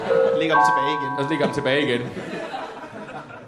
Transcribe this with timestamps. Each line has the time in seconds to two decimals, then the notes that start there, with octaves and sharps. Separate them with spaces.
0.10 A#4 C5
0.52 F#5 A5 B5 C#6 G6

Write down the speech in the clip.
Lægger dem tilbage igen. Og så ligger den tilbage igen.